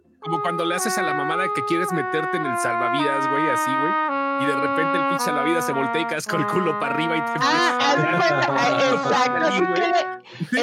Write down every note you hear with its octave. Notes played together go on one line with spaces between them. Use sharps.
G#4
F#4
G#4
F#4
F4
D#4
C#4
B3
A#3
G#3
A#3
B3
F4
C#4
B3
F#4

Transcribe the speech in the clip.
como cuando le haces a la mamada que quieres meterte en el salvavidas, güey, así, güey. Y de repente el pinche salvavidas se voltea y casco el culo para arriba y te Ah, haz cuenta. Ah, exacto, así quedé.